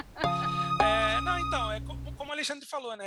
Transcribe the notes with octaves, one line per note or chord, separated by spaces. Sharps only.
C#3 F3 F5 D#6
B1 C#4 G#5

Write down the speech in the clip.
é, não, então, é como o Alexandre falou, né?